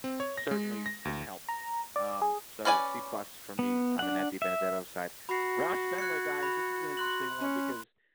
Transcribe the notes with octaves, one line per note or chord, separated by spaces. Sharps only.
C4
C#5
A#6
G#3
A#6
D2
A#5
D5
G#4
C#4 B4 D5 G#5
B3
D4 F#5
E5
F#4 B5 C7
F#6 G#6 C#7
B5
C6 F#6 F#7
C#4